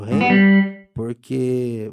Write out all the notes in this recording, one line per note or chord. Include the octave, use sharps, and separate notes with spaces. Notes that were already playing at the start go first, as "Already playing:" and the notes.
G#2
B3
G3